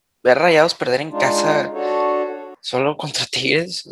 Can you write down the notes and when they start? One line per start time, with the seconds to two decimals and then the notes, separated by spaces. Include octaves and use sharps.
1.10 G#3 D4 D#4 F4
1.73 D4 F#4 A4 C#5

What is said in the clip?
ver Rayados perder en casa solo contra Tigres.